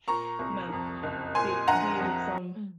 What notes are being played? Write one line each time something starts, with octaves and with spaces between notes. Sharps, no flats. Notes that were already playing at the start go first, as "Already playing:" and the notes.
A#2 A#5 C#6
C2
F2
F#1
A#2 G#5 C6
A#1 F#5 A#5
F2